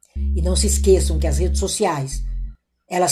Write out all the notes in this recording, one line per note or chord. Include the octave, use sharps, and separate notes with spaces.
C#2
F1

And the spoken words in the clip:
E não se esqueçam que as redes sociais, elas